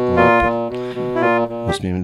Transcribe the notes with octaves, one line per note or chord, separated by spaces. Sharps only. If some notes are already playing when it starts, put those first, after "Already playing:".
Already playing: B2
A#2 F4
A#2
B2
B2
E4
A#2 F4
A#2
G4